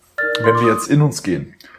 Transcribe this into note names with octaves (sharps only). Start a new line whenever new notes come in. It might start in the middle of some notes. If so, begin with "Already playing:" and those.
D#4 A#4 D5 F6 A6
C6
D6
D#6